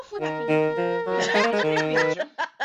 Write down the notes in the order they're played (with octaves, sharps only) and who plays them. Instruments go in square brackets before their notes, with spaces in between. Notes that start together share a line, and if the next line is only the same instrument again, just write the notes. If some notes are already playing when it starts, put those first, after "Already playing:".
[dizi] G#4
[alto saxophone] D#3 [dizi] A#4
[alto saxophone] D#3
F3
F#3
G#3
A#3
G#3
D#3
[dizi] B4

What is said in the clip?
fui na King Video. Eu ia na Distrivídeo.